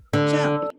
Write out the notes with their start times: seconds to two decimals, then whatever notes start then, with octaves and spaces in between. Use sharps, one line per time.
0.13 D3